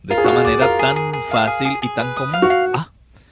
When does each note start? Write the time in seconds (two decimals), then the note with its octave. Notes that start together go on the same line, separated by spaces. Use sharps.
0.10 F4 A#4
0.18 G#4
0.24 F#4
0.28 F4 G#4
0.44 D5
0.61 F4 A#4
0.79 G#4
0.96 G#4
1.13 G#4
1.31 F5
1.47 G#4
1.65 G#4
1.82 G#4
1.99 B4
2.16 D#6
2.33 F5
2.42 F#4
2.50 F5